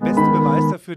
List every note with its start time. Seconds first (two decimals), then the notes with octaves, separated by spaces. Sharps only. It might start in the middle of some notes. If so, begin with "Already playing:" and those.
Already playing: D#3 G#3 B3 D#4 G#5
0.17 D#3 B5